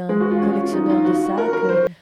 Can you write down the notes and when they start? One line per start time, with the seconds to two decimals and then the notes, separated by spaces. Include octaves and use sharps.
0.09 G#3
0.20 F#4
0.31 F4
0.42 C#4
0.63 F4
0.73 D#4
0.90 F4
1.05 F#4
1.38 A#4
1.53 A#4
1.69 C5